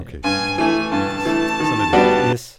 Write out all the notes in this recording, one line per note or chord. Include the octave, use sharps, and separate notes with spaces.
G2 G#5
E3 A3 G#5
G2 A5
E3 A3
D#3
G3 B3 D4 F#4